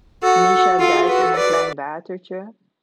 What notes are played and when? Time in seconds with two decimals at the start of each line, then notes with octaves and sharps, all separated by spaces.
0.23 F#4 A4
0.79 F4 A4
0.95 G#4
1.08 F#4 B4
1.22 A4
1.37 B4 D5